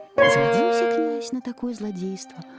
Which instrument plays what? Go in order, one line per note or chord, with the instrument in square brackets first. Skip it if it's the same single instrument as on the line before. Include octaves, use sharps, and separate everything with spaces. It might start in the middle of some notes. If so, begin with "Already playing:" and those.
[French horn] A#3 [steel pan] C#5 C6